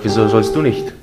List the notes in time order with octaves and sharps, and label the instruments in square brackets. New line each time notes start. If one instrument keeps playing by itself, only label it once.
[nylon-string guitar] G4 G#4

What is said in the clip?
Wieso sollst du nicht?